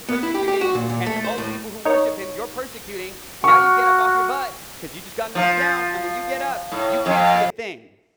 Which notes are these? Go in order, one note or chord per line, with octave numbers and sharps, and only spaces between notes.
B3
E4
G4
G4
F#4
A#2
A#2
A3
C5
A2
D#4 C#5
F#4 C#6 F6
F3
A2
F2